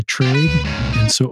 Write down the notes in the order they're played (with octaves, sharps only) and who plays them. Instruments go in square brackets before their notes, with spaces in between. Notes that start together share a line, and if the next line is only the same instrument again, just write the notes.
[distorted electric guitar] F4 G4
B4
[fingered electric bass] D2
[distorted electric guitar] G#2 C#4
[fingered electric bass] C2 A#2
[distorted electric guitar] D#4 D#5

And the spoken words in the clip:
trade and so